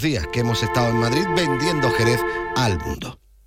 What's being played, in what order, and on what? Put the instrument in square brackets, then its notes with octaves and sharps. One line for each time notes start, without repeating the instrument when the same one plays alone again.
[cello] F4 A4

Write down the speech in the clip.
días que hemos estado en Madrid vendiendo Jerez al mundo.